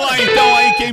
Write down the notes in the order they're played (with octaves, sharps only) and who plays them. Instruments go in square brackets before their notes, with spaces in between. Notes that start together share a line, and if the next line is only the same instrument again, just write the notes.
[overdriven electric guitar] B4
A4
G#5